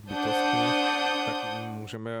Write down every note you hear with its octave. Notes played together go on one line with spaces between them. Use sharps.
D4 C5 F#5 D#6 G6